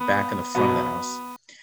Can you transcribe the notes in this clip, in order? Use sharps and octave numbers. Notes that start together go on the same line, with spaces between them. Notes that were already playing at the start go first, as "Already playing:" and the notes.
Already playing: B3
B1 B2 F#3 B3